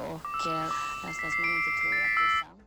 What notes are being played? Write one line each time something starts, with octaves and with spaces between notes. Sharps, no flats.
D6
E6
E6
E6
D6
C7
B6
C7
D7
C7
C7
C7
A6
B6
E6